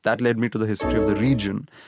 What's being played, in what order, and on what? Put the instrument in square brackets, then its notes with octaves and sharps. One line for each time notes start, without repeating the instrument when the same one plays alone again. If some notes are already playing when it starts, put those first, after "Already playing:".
[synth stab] B1 F#2 D#4 A4 C#5